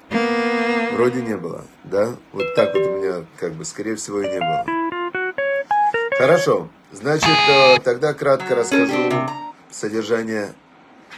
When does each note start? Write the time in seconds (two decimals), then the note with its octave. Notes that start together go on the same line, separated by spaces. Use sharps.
0.11 A#3 B3
2.40 B4
2.58 D5
2.75 G4
4.24 D5
4.41 F5
4.68 E4
4.92 F4
5.15 F#4
5.38 C#5
5.71 G#5
5.94 A#4
6.12 C#5
6.31 C#5
7.23 D2 G#4
8.40 F#3
8.71 C#4 A4 A#4
8.89 C4 D4 G4
9.10 C3
9.28 A#5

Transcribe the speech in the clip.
Вроде не было, да? Вот так вот у меня, как бы, скорее всего, и не было. Хорошо. Значит, э, тогда кратко расскажу содержание